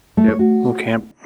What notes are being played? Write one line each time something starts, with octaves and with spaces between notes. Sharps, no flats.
A3
C#5
F#4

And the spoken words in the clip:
Yep. We'll camp.